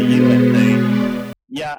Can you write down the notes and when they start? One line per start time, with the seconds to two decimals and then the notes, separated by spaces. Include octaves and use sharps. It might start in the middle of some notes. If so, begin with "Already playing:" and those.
Already playing: B2 G#3 B3
0.15 C5
0.51 C#5
0.87 D5